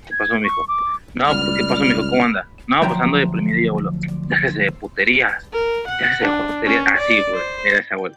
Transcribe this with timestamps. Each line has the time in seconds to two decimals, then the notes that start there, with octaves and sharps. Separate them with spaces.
0.11 G#6
0.44 C#6
0.68 D6
1.28 C#2 G3 F6
2.82 D2 F3 F#3 E5 G5 A#5
5.53 A#4
5.88 F#5
6.21 D4
6.66 C#4
6.98 D5
7.34 C5